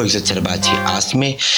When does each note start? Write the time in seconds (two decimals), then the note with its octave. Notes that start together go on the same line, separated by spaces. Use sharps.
0.23 G2
0.62 F4 G4 C5 C#5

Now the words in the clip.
egzacerbaciji astme